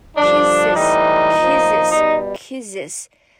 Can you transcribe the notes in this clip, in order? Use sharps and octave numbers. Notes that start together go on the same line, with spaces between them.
G2 D3 F3 D4
A2 E3 G3 D#4
A#2
F3
B2 G3 D#4